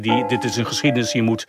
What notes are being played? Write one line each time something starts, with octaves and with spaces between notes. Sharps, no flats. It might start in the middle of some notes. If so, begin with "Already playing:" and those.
D4 F#4 B4 C5 F5 A5
D5 F5